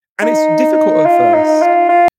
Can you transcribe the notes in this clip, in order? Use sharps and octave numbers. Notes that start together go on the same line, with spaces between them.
D#4
F4
D#4
F4
F4